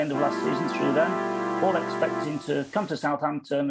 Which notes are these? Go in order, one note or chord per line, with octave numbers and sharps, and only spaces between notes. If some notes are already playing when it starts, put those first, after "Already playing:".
B2 G3 A3 E4 F4 G4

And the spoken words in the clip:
end of last season through then, all expecting to come to Southampton.